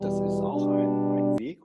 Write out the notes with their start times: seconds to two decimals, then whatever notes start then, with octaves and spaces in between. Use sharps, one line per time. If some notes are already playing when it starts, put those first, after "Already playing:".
Already playing: E2 B2 G3
0.50 B2 G3 D4